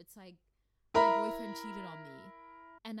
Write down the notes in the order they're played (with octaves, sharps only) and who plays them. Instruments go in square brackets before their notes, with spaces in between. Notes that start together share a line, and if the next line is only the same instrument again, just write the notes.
[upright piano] E4 A#4 A#5 B5